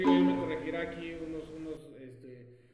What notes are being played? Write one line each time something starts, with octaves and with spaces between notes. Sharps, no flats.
C#4 A4 A5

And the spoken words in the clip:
Digo, yo me corregirá aquí unos, unos, este,